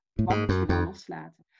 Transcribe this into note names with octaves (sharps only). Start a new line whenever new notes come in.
A2
G#2
F#2
F2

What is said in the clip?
Wat moet je dan loslaten?